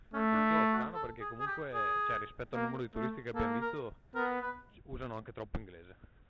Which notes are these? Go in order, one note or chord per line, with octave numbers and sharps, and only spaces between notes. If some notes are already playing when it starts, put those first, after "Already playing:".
A3 C#4
D4
E4
F#4
A4
G#4
G#4
G4
G#4
A#3
A3
A#3 A4
A#4
B3 A#4
B4